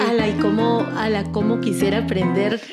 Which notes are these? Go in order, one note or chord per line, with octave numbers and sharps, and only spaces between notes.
E2 D4
D#4
C3 F3 D#4
D4
E2
C3 F3
E2 C#4
C3 F3 B3